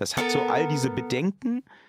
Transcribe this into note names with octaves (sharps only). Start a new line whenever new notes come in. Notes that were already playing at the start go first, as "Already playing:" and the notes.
B3 A4 A#4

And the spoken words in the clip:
Das hat so all diese Bedenken,